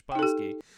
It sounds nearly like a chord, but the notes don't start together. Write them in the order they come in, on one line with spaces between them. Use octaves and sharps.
G5 D#4 A4 G4